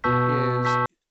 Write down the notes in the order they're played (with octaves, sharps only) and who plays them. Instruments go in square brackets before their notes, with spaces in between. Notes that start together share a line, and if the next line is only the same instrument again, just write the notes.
[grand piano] B2 [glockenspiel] A5 C#6 E6 G6 B6
[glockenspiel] A5 C#6 E6 G6 B6